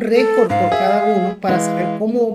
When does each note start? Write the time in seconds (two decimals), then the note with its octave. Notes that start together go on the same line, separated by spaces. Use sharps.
0.14 A4
0.50 G#2 F5
0.72 G#4 E5
1.48 E3 G#3 F5